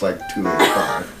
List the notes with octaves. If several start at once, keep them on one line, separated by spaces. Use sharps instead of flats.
G5
A3 E4 F#4 B4
D#4 G4 G#4
G#4 A#4 D5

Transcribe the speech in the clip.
like two eighty-five.